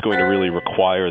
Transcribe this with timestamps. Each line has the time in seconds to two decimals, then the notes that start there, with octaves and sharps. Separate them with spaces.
0.09 C5 F#5 F#6 A6 B6